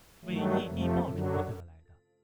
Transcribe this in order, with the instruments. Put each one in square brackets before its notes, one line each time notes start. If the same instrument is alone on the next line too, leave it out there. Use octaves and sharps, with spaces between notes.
[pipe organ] G2 D#3 F#3 A3
F2 C3 F3 A3
F#2 D3 F#3